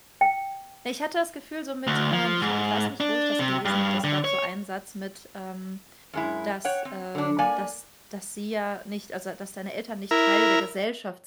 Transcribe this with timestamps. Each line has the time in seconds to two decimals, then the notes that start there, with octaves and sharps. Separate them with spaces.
0.21 G5
1.87 D2
2.12 F3
2.42 G#2
3.00 D4
3.39 C3
3.65 G2
4.04 D3
4.25 C#5
6.13 F#2 G#3 E4
6.65 C#5 F#5 G5
6.85 C4
7.15 D3 D4
7.39 A#3 D5 G#5
10.11 E4 A#4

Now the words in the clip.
Ich hatte das Gefühl, so mit, ähm, ich, ich weiß nicht, wo ich das gelesen hatte. Es gab so einen Satz mit, ähm, dass, ähm, dass, dass sie ja nicht, also dass deine Eltern nicht Teil der Gesellschaft